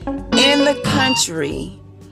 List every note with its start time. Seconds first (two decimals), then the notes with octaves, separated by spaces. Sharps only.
0.07 C#4
0.33 A#3 C#4 B4
0.60 C#5 E7
0.85 D2 G#2
1.00 A#5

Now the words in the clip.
in the country.